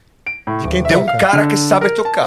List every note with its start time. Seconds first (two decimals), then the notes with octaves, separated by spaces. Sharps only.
0.27 D7
0.47 A2
0.64 D#1
0.85 E5
1.08 F5
1.33 D3
1.81 A#4
2.05 A5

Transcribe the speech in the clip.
De quem de um cara que sabe tocar.